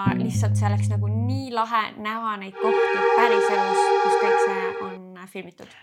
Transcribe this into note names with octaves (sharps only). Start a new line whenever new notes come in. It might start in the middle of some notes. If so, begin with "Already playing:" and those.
B2 F#3
G#2
G4 A#4 G#5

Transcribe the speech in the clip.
lihtsalt see oleks nagu nii lahe näha neid kohti päriselus, kus kõik see on filmitud.